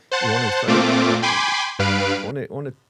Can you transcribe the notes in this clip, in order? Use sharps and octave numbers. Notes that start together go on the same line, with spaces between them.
C5 F#5 A5
A#2 A3 C4 F4 D6
G5 G#5 B5 C6 D6
G2 B4 F5 D7